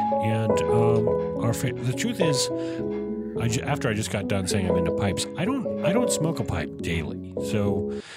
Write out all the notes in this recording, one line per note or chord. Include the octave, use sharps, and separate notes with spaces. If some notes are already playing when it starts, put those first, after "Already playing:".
Already playing: A2 C#4 G#5
C#5
A2
C#5
E2 B4
G#4
E2
G#4
C#2 B4
C#4
B2
C#4
C#3 B4
E4
C#2
A3
E2 A4
C#4
F#2
B3
G#2 A4
B4
E4
B4
C#3 B4
C#3
A4
G#2 C#5
D5
C#4 B4
C#5
C#3
C#3
F#2
F#2
C#2 B4
C#2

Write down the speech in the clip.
And um, our fa- the truth is, I ju- after I just got done saying I'm into pipes, I don't I don't smoke a pipe daily, so